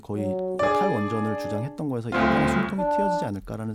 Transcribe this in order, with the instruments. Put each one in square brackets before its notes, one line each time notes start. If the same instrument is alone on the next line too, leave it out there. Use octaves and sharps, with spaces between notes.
[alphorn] F#3
[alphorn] D4 [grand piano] G#4 D5
[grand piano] D#1 D2 F4 [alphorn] C4
[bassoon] D4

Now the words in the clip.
거의 뭐 탈원전을 주장했던 거에서 약간의 음. 숨통이 트여지지 않을까라는